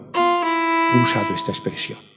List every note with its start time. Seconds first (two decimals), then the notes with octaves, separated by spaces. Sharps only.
0.14 F4
0.44 E4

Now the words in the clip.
he usado esta expresión,